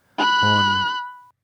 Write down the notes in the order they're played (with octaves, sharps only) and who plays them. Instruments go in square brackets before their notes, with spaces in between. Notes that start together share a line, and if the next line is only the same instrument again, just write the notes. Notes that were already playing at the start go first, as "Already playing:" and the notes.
[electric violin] B5 F#6